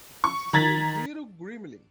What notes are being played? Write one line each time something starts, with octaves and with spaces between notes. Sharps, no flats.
C#6
D#3 A#5 G#6 A6 B6 F#7